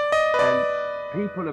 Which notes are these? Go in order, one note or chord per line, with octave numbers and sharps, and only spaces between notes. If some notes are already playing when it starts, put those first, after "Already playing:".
Already playing: D5
D#5
B4
D5